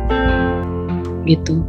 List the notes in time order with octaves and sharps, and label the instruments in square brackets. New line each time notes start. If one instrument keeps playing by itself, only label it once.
[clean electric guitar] C4